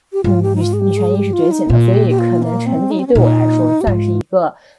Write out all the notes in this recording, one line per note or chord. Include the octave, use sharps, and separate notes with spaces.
G4
G#2 F4
G4
D#4
F4
G#4
G4
G#4
G4
F4
D#4
A#2 F4
G4
G4
F4
A#3
C4
D#4
C4
C#4
A#2 D#4
G4
G#2 F4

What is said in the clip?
嗯女女权意识觉醒的。所以可能陈迪对我来说算是一个